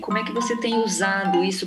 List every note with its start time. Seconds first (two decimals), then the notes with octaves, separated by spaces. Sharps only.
0.11 F#3 C6
0.36 C6
0.41 A3 B5
0.72 A3 A5
1.02 F#3
1.25 G5
1.33 C#4 G#5